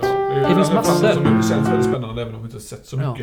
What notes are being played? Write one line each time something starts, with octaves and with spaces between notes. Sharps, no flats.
G4
D4
F3
A2
F#4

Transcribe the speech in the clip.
Ja, det, är Det finns massor. något som känns väldigt spännande även om vi inte sett så mycket.